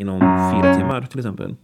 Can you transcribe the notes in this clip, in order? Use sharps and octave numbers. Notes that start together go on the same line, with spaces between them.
F#2 F#3
C#4